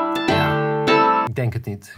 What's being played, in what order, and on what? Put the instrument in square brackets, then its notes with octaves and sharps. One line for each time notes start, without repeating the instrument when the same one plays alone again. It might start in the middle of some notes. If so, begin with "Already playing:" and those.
Already playing: [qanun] G3 D4 E4 E5
A5
D3 A3 D4 G4 G5
G3 C4 E4 A4 A5